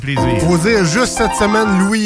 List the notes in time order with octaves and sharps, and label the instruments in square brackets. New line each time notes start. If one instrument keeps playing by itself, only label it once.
[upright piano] F3 C4 E4 [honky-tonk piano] A#5
[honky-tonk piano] G5
A5
A#5
C6
D6
F6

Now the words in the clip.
plaisirs. Faut dire, juste cette semaine, Louis